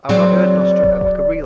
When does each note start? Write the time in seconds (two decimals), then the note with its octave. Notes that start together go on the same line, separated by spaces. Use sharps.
0.09 F#3 C4 G#4 D5